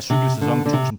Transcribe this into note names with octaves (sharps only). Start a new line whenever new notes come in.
C3
D3
D3
C3